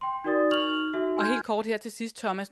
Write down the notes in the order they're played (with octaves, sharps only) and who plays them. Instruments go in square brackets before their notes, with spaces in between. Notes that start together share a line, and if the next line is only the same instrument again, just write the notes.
[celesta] G5 C6
D#4 F#4 A#4 D5 D#6 A6
D#4 C#6 F6 F7 F#7
D#4 F#4 A4 E5
G#5 C6 F6 G6 G#6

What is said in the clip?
Og helt kort her til sidst, Thomas.